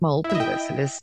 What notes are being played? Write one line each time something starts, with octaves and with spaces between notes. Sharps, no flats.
E4
E5
D#5
G5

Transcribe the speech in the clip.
maar hulpeloos. Hulle is